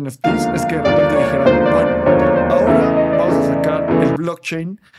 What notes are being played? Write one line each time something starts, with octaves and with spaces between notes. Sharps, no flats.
E1 D#2 D3 F3 A#3 F5
E1 D#2 D3 F3 A#3 D5
C#5
E1 D#2 D3 F3 A#3 C5
D5
D5
E1 D#2 D3 F3 A#3 C#5
C#5
C5
C#5
E2 C#3 E3 A3 E5
D#5
D#5
D5
E2 C#3 E3 A3
E2 C#3 E3 A3